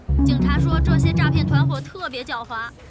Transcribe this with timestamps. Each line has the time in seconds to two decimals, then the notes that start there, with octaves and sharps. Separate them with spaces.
0.09 C#2
0.19 C#4
0.25 C#3
0.30 B3
0.40 C#2 F#3
0.56 C#3 E3
0.71 C#2 E3
0.87 C#3 F#3
1.03 F#2 E3
1.14 E3
1.19 C#3
1.25 E3
1.35 F#2 D#3
1.51 C#3